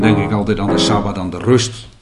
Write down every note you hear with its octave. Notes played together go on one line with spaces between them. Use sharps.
D#2 D#3 G#3
F#2 E3 G#3 C4